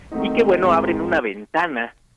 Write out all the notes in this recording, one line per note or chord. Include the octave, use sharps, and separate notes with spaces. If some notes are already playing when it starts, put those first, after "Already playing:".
D#3 F#3 A3 C4 D#4
G#2 D#3 G#3 C4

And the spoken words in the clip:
y que bueno, abren una ventana